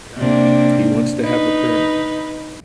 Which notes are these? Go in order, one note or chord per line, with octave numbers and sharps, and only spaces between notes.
C3 A#3 D4
D#4 B4